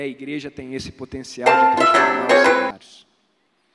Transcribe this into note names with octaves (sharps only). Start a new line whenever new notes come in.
C4 C5 F5 A5
F4 E5
C3 F#3 G3 D4
C4 F4 G#4 C#5
C4 B4